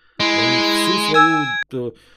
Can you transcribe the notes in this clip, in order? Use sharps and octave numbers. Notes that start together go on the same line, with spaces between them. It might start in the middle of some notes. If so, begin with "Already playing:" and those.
G#3 E4 D7
G#5 E6 G#6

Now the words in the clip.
Он всю свою э,